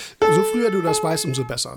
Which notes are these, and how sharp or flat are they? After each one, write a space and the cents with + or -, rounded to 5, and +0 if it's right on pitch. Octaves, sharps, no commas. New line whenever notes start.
A4 -10
A4 -45